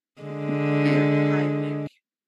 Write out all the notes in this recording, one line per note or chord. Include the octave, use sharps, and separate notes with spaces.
D3 G#3